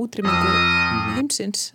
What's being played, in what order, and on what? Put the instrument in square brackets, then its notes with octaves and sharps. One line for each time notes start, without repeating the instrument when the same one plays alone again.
[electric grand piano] F2 E6 [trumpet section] A#4 D#5 D#6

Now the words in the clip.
útrýmingu heimsins,